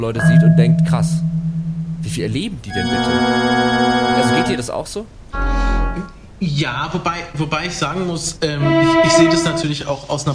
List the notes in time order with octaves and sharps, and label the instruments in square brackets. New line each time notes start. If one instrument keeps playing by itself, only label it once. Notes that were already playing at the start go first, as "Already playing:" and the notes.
[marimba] D#3 E3
[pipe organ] B2 A#3 F#5 G#6
[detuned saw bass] F1 [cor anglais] C#4
[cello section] E4